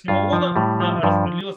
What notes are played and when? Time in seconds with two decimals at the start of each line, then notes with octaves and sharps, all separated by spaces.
0.08 G2 F4
0.33 F3
0.56 A2 G3
0.80 F3
1.03 G2 F3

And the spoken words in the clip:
седьмого года распределилась